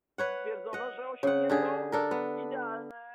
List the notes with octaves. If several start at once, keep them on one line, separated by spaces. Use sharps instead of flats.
B4 C#5 F#5
D#5 F#5
C#3 F#5
D3 G4 G#4
D4 A4 A#4
B3